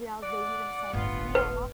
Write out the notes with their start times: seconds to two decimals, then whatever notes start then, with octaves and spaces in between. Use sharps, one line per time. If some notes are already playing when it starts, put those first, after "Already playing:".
0.23 D5 F#5
0.93 D1 G1 B3 F4
1.35 B4